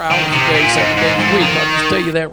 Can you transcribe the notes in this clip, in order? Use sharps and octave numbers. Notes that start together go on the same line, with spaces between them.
D#3
C3
A#2
G#2
G#2
F2
D#3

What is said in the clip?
hours a day, seven days a week. I'll just tell you that